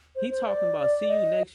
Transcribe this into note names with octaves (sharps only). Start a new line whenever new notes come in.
C5
C5
D5
D#5